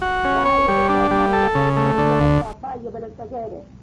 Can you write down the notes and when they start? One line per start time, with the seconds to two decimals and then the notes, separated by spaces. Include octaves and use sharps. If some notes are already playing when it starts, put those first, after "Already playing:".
0.02 F#4
0.25 C#4
0.45 C#5
0.68 G3
0.89 D4
1.11 G3
1.33 A4
1.55 C#3
1.77 A3
1.98 D3
2.20 D2